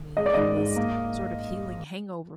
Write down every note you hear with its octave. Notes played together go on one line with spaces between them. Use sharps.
G#3 D#5
D5
G#2 D#5
G#2
A#3